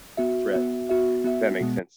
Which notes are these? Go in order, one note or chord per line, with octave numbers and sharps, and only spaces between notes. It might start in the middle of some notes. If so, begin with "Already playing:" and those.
B3 F#4 E5
B3 F#4 E5
B3 F#4 E5
B3 F#4 E5
B2 G#3 B3